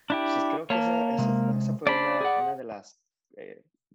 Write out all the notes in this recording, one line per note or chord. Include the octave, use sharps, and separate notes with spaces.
D4 E4 G4
A#3 C#5 A5
C3 G#3
D4 C5 D5 B5
G#4 F#5